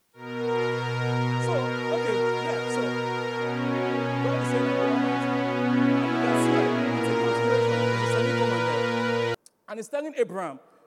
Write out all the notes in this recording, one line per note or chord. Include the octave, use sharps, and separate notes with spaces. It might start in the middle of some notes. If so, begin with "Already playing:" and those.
B2 A#4
A#4
B2 C#4
B3
E4
G#4
A#2 A#4
A#4
B4